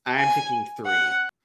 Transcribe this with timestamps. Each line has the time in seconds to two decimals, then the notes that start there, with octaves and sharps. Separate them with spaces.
0.18 G#5
0.86 F#5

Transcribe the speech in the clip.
I'm picking three.